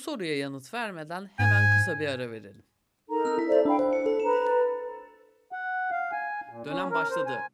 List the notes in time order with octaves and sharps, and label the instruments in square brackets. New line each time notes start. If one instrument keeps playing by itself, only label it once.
[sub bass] G#2 [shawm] G#5
[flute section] D#4 A4 A#4 A#5
A4 C5 D5 E5
F5 G5 B5
D4
B4 A#5 B5
[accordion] F#5
F5
G#5
A#2
C#4
A#4
C5
G#5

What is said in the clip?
soruya yanıt vermeden hemen kısa bir ara verelim. Dönem başladı.